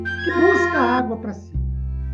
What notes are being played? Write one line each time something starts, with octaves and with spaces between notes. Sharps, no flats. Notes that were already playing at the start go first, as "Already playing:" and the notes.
G6
G#6
F4 A#6
G6
G#6